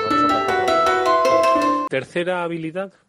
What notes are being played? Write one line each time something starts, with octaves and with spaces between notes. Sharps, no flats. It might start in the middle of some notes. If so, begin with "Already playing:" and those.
Already playing: A4
D4 E5
G4 E5
F#4 B4
E4 E5
F#4 B4
E4 C6
C5
E4
C5
D4
C5